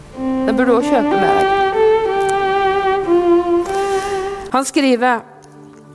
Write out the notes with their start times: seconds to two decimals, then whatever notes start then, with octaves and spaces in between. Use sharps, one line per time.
0.15 C4
0.80 D4
1.11 G4
1.76 A4
2.08 G4
3.06 F4
3.69 G4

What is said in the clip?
Den burde du òg kjøpe med deg. Han skriver